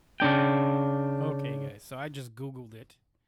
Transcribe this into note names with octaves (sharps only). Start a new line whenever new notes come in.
C#3 D4 G5